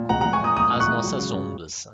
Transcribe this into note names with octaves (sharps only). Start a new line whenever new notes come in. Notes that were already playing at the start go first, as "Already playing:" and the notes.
Already playing: A#2
G#3 F#5 A#5
G#3 F#5 A#5
G#5 C#6
A#2 A#5 D#6
A#2 A#5 D#6
A#2
C#6 F#6
G#3
F#3
C#3
C#3